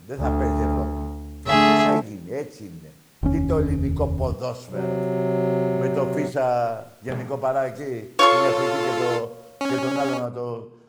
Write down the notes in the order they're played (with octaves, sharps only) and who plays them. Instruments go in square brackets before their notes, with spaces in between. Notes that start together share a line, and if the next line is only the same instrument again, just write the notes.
[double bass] D2
[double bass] D3 A3 [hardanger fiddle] G#4 E5
[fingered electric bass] F1 D#2 C#4
[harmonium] C3 F#3
[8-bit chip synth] F4 A4 [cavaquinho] C#5 F5 C#6
[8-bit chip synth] C#4